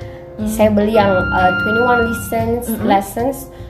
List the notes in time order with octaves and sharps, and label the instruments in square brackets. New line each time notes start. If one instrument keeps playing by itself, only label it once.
[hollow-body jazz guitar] G2 A#2 E3 [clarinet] F6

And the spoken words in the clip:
Saya beli yang uh, 21 lessons lessons